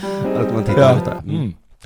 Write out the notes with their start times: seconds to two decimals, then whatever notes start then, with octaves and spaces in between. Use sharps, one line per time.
0.03 G3
0.24 C4 D#4 G#4
0.45 G3
0.67 C4 F4 B4
0.89 F3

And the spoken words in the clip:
Att man tittar Ja. ut där. Mm.